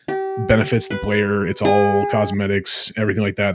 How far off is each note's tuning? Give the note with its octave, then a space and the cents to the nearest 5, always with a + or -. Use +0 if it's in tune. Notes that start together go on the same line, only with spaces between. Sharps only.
G4 -30
B4 -5
G#4 -30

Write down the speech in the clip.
benefits the player. It's all cosmetics, everything like that.